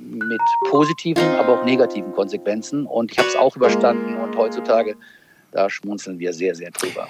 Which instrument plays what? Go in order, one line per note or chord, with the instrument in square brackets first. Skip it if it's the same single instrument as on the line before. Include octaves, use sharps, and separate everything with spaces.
[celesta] F#6
A#5
G4
C6
[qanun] C4 D#4 F4
F#4 B4 C#5 D5
[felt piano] G#3 A#3 F4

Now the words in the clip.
mit positiven, aber auch negativen Konsequenzen. Und ich habe es auch überstanden. Und heutzutage da schmunzeln wir sehr, sehr drüber.